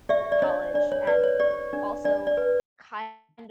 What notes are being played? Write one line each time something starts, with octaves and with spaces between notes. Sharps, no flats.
G4 D5 E5
D5
D4 C#5 D#5
D4 D5
C#5
B4 D5
C#5
G4 D5
D4
D4 D5
D5
B4